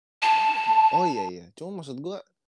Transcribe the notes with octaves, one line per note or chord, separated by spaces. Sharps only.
A5